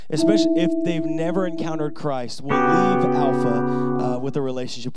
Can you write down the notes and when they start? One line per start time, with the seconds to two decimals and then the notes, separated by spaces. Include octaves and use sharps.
0.17 D#4 E4 E5
2.50 C#3 B3 F#4 G4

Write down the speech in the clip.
especially if they've never encountered Christ, will leave Alpha uh, with a relationship